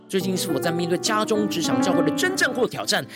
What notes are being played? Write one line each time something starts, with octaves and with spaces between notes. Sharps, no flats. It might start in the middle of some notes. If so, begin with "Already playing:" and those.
B2 G3 A#3
B3
F4
G4
F#4
D#4
G#2 D#3 G#3 D4
C#4
C4
C#4
D4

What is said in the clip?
最近是否在面对家中、职场、教会的征战或挑战？